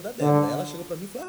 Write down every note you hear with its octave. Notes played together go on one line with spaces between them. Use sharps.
D3